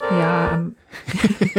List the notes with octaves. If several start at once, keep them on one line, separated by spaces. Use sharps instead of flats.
C4 A4 A#4 C5 D5